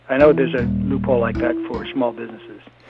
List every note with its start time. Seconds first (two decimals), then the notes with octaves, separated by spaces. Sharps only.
0.20 E3
0.58 D#1
1.35 E4
1.74 F4